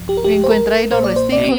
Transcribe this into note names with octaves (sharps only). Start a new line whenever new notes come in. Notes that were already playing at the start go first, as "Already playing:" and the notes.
Already playing: G2 F3
G4
A#4
G4
C5
A#4
A#2 A#3 C5
D5
C5
D5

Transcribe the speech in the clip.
Encuentra ahí los restigos.